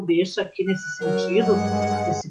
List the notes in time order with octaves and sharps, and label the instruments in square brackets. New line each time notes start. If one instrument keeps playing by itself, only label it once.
[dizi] F#6
[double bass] F#3 [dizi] A#4
[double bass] G2 G#3 [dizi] F#5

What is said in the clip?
deixo aqui nesse sentido, nesse